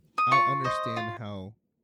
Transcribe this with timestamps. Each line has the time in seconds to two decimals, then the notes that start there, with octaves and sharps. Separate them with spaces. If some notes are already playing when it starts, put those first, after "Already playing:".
0.18 D#6
0.31 F4 C#6
0.64 C5 D#5
0.97 F4